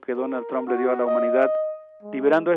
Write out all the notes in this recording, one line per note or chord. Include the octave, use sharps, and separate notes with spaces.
A#4
F#4
D#5
G#3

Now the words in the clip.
que Donald Trump le dio a la humanidad, liberando a